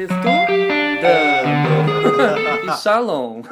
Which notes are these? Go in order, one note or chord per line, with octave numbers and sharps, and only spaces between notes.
F#3
F5
G4
D4
F#5
D3
D#3
G#4
A4